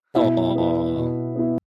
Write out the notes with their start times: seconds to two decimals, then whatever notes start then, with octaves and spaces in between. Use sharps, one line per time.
0.15 B2 E4 E5
0.55 B3 E4
0.96 B2
1.36 B3 E4